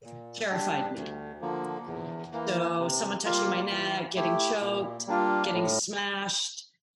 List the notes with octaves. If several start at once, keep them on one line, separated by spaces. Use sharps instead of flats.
A#2
G3 D4 G4
D2
D3 F3 A#3
E2
E3 A#3
C3
G3 A#3 F4
E3
A3 E4 G4
A#2
G3 A#3 D4 F4
A2